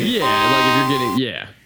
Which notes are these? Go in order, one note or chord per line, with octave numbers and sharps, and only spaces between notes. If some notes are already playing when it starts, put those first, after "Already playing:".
D#4 G4 C6